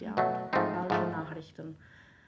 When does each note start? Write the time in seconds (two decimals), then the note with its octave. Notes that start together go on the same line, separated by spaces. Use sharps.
0.17 B2 F#3 A3
0.53 G#2 F3 A3 C4 D#4
0.90 G#2 F3 A3